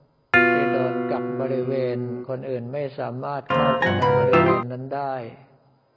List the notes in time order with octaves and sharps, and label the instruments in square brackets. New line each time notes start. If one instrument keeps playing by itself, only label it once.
[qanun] B2 [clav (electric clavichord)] F4
[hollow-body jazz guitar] D#2 C#3 [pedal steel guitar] A3 A#3 F4 [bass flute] C5
[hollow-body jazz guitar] G2 A#5 [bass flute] F3 [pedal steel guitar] F#5 G#5
[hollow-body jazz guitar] C#2 G#2 B5 [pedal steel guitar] A#4 [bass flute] B4
[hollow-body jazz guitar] G2 E3 F4 [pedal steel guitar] D#4 G4 E5
[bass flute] G3 [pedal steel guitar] G5 C6 D#6